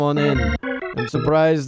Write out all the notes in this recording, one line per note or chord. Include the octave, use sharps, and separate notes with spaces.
G#3 A4 F5 A#5
D2 A#3 C5 F5 A#6
C4 B4 C#5
F#4 E5
A4 G#5 A6
B2 D#3 G#4 E6